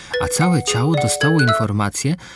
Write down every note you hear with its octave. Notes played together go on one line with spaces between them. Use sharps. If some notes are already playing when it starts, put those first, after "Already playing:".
B4 A6
F#5
G#4
D5 F#5
A4 G#6
F#6
E5 E6